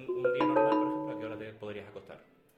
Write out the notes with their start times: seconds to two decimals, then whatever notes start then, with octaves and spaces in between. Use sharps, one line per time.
0.09 F#4
0.25 B4
0.40 D#4 B5
0.56 A4 C#5 A5
0.72 D#4 B5